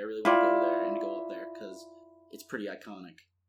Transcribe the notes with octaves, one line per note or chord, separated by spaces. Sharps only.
E4 F4 D5